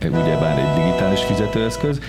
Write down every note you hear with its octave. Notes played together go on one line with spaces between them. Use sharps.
B2 B4 E5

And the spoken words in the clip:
ugyebár egy digitális fizetőeszköz.